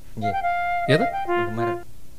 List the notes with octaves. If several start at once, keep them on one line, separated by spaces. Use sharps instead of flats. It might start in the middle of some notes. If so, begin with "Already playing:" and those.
F5
G5
F5
D#5
F5
G5
F4
F4